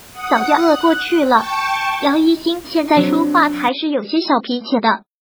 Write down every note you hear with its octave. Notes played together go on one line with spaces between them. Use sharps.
F#5 D#6
F#6
G5 A5 C#6
F#3 C4 D4